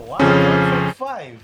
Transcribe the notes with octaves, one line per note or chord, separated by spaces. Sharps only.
F2 C#3 F3 C#4